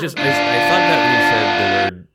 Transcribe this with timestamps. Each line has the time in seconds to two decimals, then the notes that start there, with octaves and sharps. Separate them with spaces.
0.17 B3 D4 F4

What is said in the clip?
just I, I thought of that when you said the word